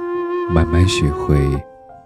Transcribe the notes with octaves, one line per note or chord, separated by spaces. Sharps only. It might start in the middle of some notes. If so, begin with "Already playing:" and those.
Already playing: F4
F#4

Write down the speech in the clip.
慢慢学会